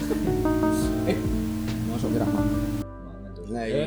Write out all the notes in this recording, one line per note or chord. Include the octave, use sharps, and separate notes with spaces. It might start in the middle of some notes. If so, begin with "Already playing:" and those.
Already playing: A3 D4
D#4
A2 F#4
D#4
A3 D#4
A2
A3
A#2
A3 D#4
D4
D4
A#2 D4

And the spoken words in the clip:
Eh mosok kira mangan. Mangan tuh Nah, iya.